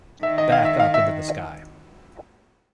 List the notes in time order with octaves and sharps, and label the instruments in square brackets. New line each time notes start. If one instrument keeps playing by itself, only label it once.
[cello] D#3 [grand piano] E5
[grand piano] D#5
F5
E5
F5
E5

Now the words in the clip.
back up into the sky.